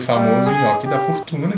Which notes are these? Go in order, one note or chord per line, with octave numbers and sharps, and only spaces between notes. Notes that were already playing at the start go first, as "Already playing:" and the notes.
G3
G#4
G4